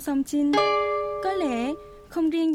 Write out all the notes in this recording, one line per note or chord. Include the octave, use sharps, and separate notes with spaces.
G#4 D5